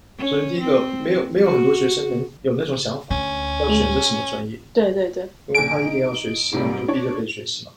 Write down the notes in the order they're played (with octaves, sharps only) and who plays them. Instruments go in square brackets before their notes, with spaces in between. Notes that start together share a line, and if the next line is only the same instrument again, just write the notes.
[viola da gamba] C#4
C4
F#4
[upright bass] D2 [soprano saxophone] C#4
[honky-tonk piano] A#1 G#5 [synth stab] D7
[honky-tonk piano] D#4
G#2 C3 G3
D4 C#5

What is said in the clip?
首先第一个，没有没有很多学生能有那种想法，要选择什么专业，对对对，因为他一定要学习，然后就逼着被学习嘛。